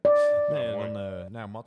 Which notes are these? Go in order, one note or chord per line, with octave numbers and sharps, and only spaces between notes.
D5